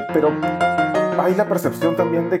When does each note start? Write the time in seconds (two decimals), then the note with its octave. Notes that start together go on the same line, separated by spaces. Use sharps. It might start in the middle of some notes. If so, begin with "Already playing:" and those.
Already playing: F5
0.09 F2
0.26 D#3
0.43 F2 F5
0.60 F2 F5
0.78 D#3 F5
0.94 F#3 D#5
1.12 F3
1.29 F3
1.47 F3
1.64 A#2
1.81 A#2 C#5
1.98 A#2 A#4
2.16 F3